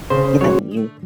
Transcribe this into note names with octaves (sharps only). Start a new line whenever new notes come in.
C#3 C5
F#3 C#5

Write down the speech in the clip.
也等于